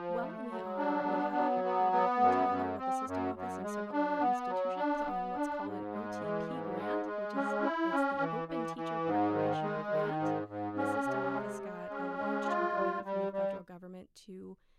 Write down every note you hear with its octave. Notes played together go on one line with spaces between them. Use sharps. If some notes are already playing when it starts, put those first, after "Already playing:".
Already playing: F3
A3
F#3
D4
B3
F#3
B3
B3
F#2
F#2
C4
F#2
F#2
G#3
D4
B3
F#3
D4
B3
D4
G#2
G#3
E3
G#2
G#3
G#3
C#4
E4
C#4
E3
E3
E3
G#2
D#3
G#3
D#3
G#2
G#2
C#4
C3
G#3
G#3
C#4
G#3
F4
G3
G3
G3